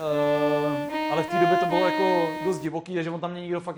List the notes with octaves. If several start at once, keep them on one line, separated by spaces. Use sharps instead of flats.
D4
D#4
F4
D#4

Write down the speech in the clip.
uh, ale v té době to bylo jako dost divoký, že on tam nikdo fakt